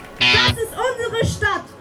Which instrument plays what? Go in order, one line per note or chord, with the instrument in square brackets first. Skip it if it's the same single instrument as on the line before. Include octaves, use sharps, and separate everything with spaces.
[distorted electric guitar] B2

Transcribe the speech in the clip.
das ist unsere Stadt.